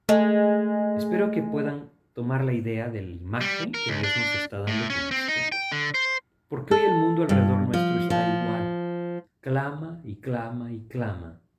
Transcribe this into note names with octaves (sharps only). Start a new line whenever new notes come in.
G#3 A3
G3
A#4
C#2
D4
A2
C#4
C4
D#4
G5
D3
C5
A4
G2
F3
F3